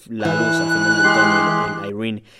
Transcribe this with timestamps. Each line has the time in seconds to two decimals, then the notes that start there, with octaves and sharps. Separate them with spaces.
0.25 E3 F#6
1.04 G#3 G4 C6